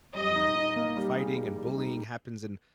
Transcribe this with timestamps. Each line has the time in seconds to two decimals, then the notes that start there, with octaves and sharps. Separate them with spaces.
0.15 G3 D#5
0.35 D#4
0.55 D#4
0.76 A#3
0.96 G3
1.16 G#4
1.36 G3
1.57 G3
1.77 D#4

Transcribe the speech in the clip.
you know, fighting and bullying happens in